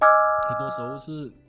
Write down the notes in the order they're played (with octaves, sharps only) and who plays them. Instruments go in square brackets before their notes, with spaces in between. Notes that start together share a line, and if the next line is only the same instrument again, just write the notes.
[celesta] D#5 G#5 D6 E6 F6 G#6